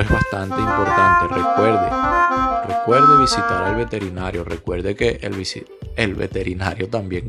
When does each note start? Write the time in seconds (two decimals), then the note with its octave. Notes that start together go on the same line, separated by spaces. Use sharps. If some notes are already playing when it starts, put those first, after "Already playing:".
0.09 C5
0.50 C4
0.66 F4
0.69 D4
0.84 G4
0.90 F4
1.31 C4
1.44 A#3
1.56 C4
1.70 A#3
1.91 C4
2.02 D4
2.11 F4
2.30 C4
2.50 A#3
2.69 A#3
2.90 C4
3.30 A#3
3.64 D4